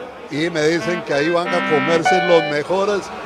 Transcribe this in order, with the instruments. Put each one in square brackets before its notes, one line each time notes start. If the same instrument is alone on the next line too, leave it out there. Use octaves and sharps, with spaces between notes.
[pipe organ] A3
C5
G3 C4
[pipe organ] D5 G5 [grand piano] F#5